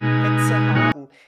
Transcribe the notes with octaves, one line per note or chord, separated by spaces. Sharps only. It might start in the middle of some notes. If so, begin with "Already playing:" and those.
Already playing: B2 G#3 D#4
A#2 G#3 D#4 F#4 C#5